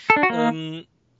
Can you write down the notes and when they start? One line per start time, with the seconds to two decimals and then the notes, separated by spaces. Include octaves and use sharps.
0.10 A4
0.16 D4
0.23 F#4
0.30 A#3